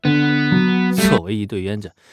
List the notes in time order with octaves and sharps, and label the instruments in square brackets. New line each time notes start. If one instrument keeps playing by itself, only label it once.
[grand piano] D3 [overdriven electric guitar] B3
[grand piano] F#3
[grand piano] G3 [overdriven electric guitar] A3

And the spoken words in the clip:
作为一对冤家，